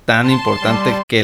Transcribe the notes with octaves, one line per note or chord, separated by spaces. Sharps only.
A5 C6
G3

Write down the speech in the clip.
tan importante que